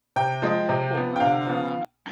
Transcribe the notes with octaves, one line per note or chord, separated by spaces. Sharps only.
C3 G5
F3 G#3
C3
F3 B3
G5
C3 F5
F3 B3